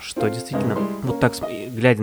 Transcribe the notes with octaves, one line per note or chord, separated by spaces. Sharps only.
C4 F4 A4 F5
C2 G2 G#3 D#5
G3 G#3 E4 C6
A#3 C#4
D#5